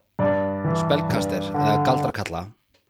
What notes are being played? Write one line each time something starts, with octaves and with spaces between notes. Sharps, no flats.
G2 D5
E3
G2
D3